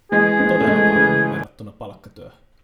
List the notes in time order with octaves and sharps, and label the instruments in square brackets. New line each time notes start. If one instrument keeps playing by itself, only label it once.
[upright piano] E3 G#3 [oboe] G#4
[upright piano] E3 G#3
A3
E3 G#3
C#3 E3